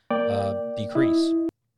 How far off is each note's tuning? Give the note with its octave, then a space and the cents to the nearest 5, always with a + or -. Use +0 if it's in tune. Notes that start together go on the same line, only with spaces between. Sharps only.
A#3 +0 D5 +0 G5 +0
E4 +0 D#5 +0